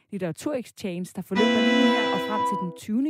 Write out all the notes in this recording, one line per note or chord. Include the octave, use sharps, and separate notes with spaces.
A#3 C4 E4 B4
B5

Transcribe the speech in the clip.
Litteratur Exchange, der forløber lige nu her og frem til den 20.